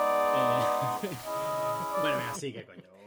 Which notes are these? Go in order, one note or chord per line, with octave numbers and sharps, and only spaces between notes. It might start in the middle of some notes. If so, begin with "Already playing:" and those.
Already playing: G#3 B3 D#4 G#4 D5
C#4 E4 G#4 D#5
D5